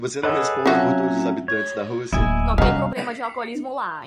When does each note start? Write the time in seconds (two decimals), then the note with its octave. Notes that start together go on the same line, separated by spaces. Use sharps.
0.23 G#4 A4 B4 C#5 D#5 F#5
0.66 F3 F#3 C4 C#4 F#4 E5
1.48 C#5 G#6
2.13 D1 A#3 E4 D#5 G#5
2.58 F2 C3 G3 C#4 F#4 D#5 F5 A#5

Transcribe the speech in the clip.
Você não responde por todos os habitantes da Rússia? Não, tem problema de alcoolismo lá.